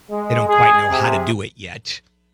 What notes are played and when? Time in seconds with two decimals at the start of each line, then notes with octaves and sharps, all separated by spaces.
0.11 G#3
0.48 G#4
0.89 C3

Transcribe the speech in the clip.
they don't quite know how to do it yet.